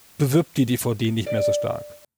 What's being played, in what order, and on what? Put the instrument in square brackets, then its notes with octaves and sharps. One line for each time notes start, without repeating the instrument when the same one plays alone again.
[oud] D5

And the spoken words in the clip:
bewirbt die DVD nicht mehr so stark.